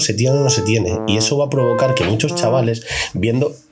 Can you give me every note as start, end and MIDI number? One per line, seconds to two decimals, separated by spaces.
0.25 0.73 69
0.84 1.28 45
1.57 2.03 72
2.29 2.64 53